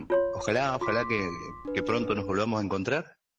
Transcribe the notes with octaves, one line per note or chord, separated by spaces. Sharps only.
F4 C#5 C6
F4 C6 D6 B6
D4 B4